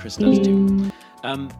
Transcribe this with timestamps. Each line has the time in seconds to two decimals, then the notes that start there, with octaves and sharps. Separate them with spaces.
0.20 G#3
0.26 C4
0.32 G3